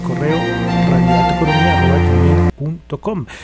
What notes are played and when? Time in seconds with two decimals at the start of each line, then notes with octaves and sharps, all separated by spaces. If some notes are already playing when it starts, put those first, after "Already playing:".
Already playing: C2 A#2 F3
0.29 G5 A#5
0.68 F5 A5
1.07 F5 A5
1.46 F2 D3 F3 G5 A#5